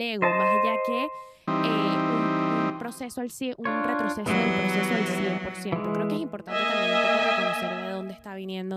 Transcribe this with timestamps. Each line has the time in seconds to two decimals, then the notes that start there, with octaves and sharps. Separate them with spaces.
0.22 C5 D#5 A5
1.48 E3 G3 C4 D#4
3.65 D4 F4 C#5
4.26 E3 F#3 G3 B3
5.72 E3 G#3
6.50 A#3 D#5 E5 G#5